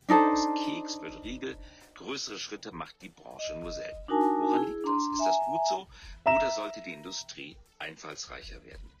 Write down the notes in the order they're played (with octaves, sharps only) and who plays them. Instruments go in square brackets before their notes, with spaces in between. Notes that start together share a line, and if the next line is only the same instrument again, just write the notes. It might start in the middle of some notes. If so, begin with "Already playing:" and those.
[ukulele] D4 D#4 A4 C5
[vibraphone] D#5
D4 D#4 F#4 A#4 G#5 A5
E4 G#4
D4 A#5 C6
E5 G#5 A#5
[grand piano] E5 A#5 E7